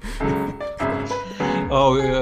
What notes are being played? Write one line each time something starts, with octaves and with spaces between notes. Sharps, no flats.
C#2 C#3 F#3 A4
D5
G#1 F#2 C#3 E5
B4
D2 C#3 F#3 B3 G#4
G#4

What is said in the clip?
oh,